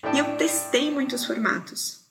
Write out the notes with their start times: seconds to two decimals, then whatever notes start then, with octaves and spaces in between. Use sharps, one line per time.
0.03 A2 D4 G5 A5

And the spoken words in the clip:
E eu testei muitos formatos.